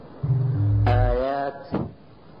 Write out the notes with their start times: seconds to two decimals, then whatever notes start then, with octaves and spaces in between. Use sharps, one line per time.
0.23 B2 D3
0.55 G#2 D4
0.70 A#1
0.95 F1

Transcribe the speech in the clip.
آيات